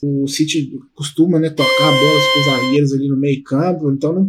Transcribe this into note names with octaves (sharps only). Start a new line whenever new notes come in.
C5 C6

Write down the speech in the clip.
O City costuma né, tocar bolas com os zagueiros ali no meio campo, então não